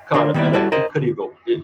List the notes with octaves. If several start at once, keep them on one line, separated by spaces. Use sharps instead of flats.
D3 D4 A#4 C6
D#3 G3 A#3 B3 E4 D5
G3 E4 F#4 A4 B4 C#5
A#4 C5 D#5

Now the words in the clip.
Cara, era incrível.